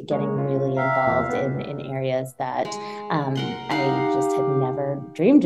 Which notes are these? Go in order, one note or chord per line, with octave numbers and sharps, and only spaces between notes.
G#3 A#3 C#5
C#4 F4
E5 F5 G5 A#5
E2 A#2
B2 B3 C4
G#3
A#4 F#5 C6
D#4 G4 F5 F#5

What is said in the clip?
getting really involved in, in areas that um, I just had never dreamed